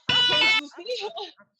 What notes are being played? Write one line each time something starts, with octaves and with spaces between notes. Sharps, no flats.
B4
B4
A4